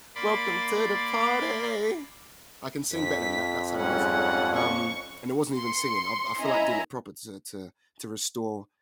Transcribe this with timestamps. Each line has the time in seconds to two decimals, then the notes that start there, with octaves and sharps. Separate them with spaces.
0.15 A#3 D5 B5 C6 D6 A6
2.93 F2 B6
3.77 G#2 G3 C#4 F#5
4.56 C#6
5.59 C6 C#7
6.39 C#4 E4 D#5 E5 G#5 A#5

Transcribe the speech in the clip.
Welcome to the party. I can sing better than that. That sounded awful. Um, and it wasn't even singing. I, I, feel like doing it proper to, to to restore